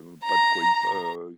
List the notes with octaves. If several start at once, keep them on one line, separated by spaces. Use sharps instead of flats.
A#5